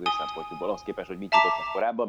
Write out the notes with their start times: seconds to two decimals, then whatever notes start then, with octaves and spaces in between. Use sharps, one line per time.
0.06 G#5 D#6 G7
1.32 E5 A5 A#5 D6 B6